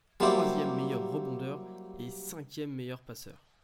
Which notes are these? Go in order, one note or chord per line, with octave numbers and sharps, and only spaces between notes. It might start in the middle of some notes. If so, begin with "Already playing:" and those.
F#3 G3 A#3 E4 G4 C5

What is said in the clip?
troisième meilleur rebondeur et cinquième meilleur passeur.